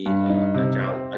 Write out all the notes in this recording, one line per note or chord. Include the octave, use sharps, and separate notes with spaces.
G2
D#4
C3
C4